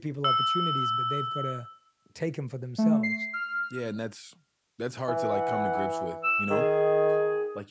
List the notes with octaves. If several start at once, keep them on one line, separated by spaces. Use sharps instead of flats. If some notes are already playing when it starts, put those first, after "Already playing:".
E6
A3
C7
F6
E3
F#5
E6
D#3 G#4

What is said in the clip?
people opportunities but they've got to take them for themselves. Yeah and that's that's hard to like come to grips with you know? Like